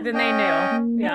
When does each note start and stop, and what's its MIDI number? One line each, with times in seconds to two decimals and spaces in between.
0.15 0.84 61
0.15 0.76 75
0.15 0.76 79
0.71 1.06 58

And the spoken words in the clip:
than they knew. Yeah.